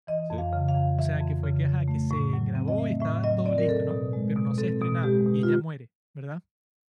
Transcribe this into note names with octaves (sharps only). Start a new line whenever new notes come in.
E3 D#5
F2
F5
C#3
F5
F2
E3 E5
F2
C#3
F2
A3
A2
F#3
C4
D#5
A3 E5
A2 E5
F#3 D#5
C4 D5
A#4
C4 A4
B2
G#3
B2
C4 A4
B2
G#3 G4
B2
F4